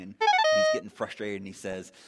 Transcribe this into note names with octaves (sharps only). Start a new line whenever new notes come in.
A4
G#5
F#5
A5
D#5